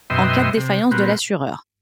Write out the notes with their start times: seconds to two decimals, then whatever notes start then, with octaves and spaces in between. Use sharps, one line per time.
0.10 F#2 B2 D#5 E5 G5 C6
0.57 C3
0.91 A#2 B3 C4 F#4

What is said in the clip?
en cas de défaillance de l'assureur.